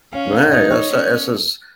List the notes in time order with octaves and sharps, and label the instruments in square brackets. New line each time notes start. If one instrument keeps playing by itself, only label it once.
[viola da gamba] C#4 [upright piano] F5
[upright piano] F5
[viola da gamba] D#4 [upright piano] D#5
[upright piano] C#5
[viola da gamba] C#4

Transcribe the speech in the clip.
Né? Essa, essas